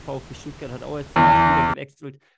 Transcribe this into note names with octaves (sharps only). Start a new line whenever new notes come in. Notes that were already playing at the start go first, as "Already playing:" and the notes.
E2